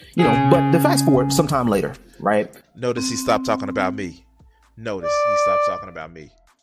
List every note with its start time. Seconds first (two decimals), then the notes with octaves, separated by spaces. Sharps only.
0.19 C#3 G#4
2.97 C4
5.03 D5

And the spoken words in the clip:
you know, but the fast forward sometime later, right? Notice he stopped talking about me. Notice he stopped talking about me.